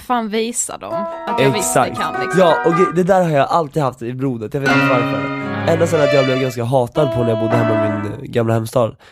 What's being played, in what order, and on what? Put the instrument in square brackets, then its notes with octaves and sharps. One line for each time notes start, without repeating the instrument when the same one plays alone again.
[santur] E4
A#5
A#3
B3
D#6
F#4
G5
A#4
G4
[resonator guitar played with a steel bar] C#3 C4 [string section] D#5 [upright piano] F5 F6 F#6
[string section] G#2 F#3
D5 E5
[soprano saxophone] E4
[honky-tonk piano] E2 E5 B5 [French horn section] D4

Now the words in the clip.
fan visa dem att jag visst det kan liksom. Ja, och det där har jag alltid haft i blodet, jag vet inte varför. Ja. Ända sedan att jag blev ganska hatad på när jag bodde hemma i min eh, gamla hemstad.